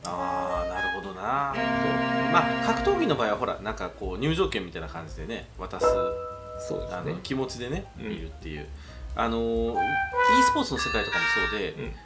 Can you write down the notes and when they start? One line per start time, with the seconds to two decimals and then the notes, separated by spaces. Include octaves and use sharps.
0.17 C#4
0.48 D#5
0.75 G#5
1.52 C3 A#3
5.81 B4 D#5 E6
9.75 G5
10.13 B4
10.76 D6 G#6 A6
11.12 A#4 G6 G#6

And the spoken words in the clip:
ああなるほどな。そう。まあ格闘技の場合はほらなんかこう入場券みたいな感じでね渡すあそうですね。の気持ちでねうん。見るっていう、あの e スポーツの世界とかもそうで、うん。